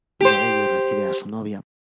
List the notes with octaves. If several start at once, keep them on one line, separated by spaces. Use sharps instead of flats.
G4 C5